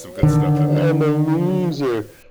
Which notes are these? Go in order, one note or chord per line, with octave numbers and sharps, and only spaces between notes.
D3 D#3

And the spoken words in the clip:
some good stuff in there. I'm a loser.